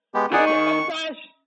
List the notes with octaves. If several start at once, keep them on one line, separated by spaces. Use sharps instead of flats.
G#3 B3 G4
D#3 D#4 G#4 D5 F#5
C#6